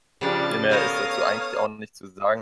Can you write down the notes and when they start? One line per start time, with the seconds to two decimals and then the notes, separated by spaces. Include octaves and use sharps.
0.21 C#3 F3 G3 D4 A6
0.71 B3 A4 A#4 C#5 F5 D#6